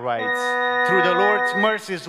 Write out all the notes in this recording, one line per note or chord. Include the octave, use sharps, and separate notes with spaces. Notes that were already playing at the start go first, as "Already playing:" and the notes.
B3 A#6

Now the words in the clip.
writes, through the Lord's mercies